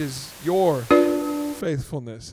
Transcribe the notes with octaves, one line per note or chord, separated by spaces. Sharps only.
D4 F4 B4 D5